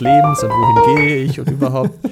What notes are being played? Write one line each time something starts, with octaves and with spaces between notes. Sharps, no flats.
F5
D6
C5
B5
A#5
A#4
C#7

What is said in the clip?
Lebens und wohin gehe ich und überhaupt.